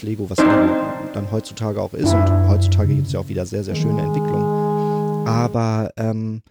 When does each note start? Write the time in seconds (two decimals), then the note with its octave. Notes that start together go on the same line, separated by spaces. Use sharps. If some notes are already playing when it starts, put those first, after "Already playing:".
0.38 C4 D4 D#4 C5
2.04 F#2 D4 E4
2.85 C#3
3.71 D#3 G#3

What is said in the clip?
Lego, was Lego äh, dann heutzutage auch ist und heutzutage gibt's ja auch wieder sehr, sehr schöne Entwicklungen. Aber ähm,